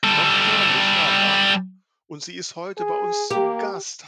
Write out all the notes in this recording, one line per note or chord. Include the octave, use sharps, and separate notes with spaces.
G3 A4
G#4
A#3 G4